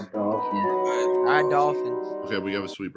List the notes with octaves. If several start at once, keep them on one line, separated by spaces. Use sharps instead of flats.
B3
B4
D#4
B4
F#3
D#5
F#3 C5
B3
D#4
D#4
G3
G3
D#4
D#4